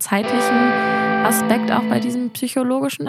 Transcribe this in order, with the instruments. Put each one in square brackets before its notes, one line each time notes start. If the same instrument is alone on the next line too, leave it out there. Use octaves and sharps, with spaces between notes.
[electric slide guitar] A3 B4 [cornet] G4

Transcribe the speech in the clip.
zeitlichen Aspekt auch bei diesem psychologischen